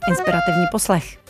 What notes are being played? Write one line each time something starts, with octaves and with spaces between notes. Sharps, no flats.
F5
C5
F#4
D#5
F5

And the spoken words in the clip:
Inspirativní poslech.